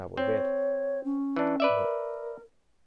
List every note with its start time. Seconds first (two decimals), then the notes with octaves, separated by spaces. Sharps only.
0.17 C4 C#5
1.04 C#4
1.36 E3 D4
1.60 B4 D5 E5
1.75 A#4